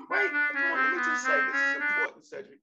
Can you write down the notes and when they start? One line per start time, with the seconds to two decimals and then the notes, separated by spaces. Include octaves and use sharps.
0.12 D4
0.33 D4
0.55 C#4
0.75 C4
0.97 B3
1.25 C4
1.53 C#4
1.81 D4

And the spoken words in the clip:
Wait, come on, let me just say this is important, Cedric.